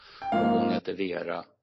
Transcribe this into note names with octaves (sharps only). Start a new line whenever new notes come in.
G5
G#2 F3 A#3 F5